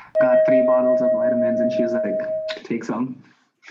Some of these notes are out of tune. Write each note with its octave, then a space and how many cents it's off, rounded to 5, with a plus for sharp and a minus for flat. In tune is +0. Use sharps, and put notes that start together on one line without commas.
D#5 +20